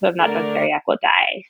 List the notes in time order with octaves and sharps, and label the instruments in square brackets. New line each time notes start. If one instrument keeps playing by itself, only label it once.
[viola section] D3 A3 D4 A#4 D5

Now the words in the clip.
who have not drunk theriac will die.